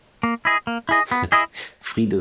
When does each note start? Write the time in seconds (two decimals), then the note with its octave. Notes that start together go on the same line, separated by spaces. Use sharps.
0.23 A#3
0.45 E4 G#4 D#5
0.67 A#3
0.89 E4 G#4 D#5
1.11 B3
1.32 E4 G#4 D#5